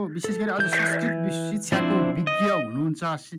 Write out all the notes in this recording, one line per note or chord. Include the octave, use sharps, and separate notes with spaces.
A4
E3 G6
F3 C4 D4 E4 C5
D#5